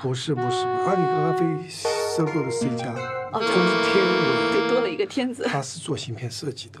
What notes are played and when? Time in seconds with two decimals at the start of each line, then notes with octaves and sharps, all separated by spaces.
0.37 F#4
1.85 G#4 A#4 D#5 F#5 A5 C#6
2.26 F4 A#4 C7
2.61 B2 A#3
2.79 G5
2.96 C5 F#5 E6 C7
3.41 E3 A3 A#3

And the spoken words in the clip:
不是不是阿里巴巴收购的是一家哦叫中天伟，对，多了一个天字。它是做芯片设计的。